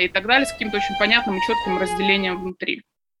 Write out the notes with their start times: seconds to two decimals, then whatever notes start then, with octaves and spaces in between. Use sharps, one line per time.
0.33 E5
0.65 G5
1.33 A#5
1.66 G#4